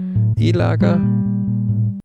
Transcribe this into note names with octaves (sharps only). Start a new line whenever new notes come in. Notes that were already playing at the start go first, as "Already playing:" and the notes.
Already playing: F#3
A2
A2
A2
A#2 G3
A#2
A#2
A#2
A2